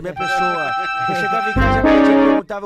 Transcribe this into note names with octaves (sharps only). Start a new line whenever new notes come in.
G5 E6
G1 C2 C4 C5
C#4 D#4 G#4 C#5 D5